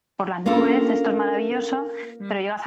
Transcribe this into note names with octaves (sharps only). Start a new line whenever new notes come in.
A#3 C#4 D4 F4 A4 A#4